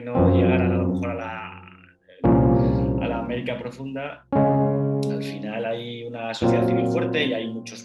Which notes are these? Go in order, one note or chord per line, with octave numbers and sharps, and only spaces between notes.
F#2 F3 C4
C2 A#2 F3 A#3 C#4
C#3 G#3 C#4
A#2 F#3 C4 F4